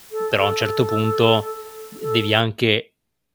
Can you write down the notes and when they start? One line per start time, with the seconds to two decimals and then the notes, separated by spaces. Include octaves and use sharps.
0.12 A4
0.39 A4
2.01 A4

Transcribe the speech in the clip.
però a un certo punto devi anche